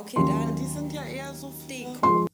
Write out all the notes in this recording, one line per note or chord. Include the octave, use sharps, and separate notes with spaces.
D#2 D#3 F#3 A#3 C#4 C6
F3 G#3 C6